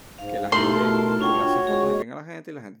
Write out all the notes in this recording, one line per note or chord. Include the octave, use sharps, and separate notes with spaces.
G#2 F5
B2 A3 D#4 E4 G4 A#4 A5 C6
D4 F4 F#4 C#5 G5
G#3 G#4